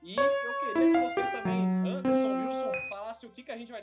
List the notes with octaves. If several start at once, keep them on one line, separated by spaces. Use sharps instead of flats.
C#5
E4
F5
G4
F#3
C4
D#7